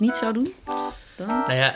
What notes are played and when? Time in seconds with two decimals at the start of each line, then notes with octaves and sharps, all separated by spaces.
0.08 E4 B4 F#5
0.67 B3 D4 G4
1.28 D4 A#4 E5 G5